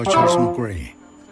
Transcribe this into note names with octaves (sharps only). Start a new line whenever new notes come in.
G3
E4
F3